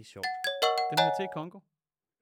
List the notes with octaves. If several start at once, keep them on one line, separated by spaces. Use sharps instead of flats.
F#5 A6
C#5 G#6
A#4 D#5 F#5 C#6 E6 F#7
F#5
C#5 D#5 F#5 G#5 A#5 F#6